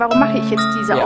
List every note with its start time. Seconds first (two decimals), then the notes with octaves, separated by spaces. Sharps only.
0.11 C#3 A3 E5
0.57 D#6 F6 A#6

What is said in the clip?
Warum mache ich jetzt diese Ja.